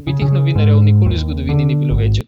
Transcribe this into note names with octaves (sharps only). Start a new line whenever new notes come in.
C#3
C#3
G#2
D#2
D3
G#1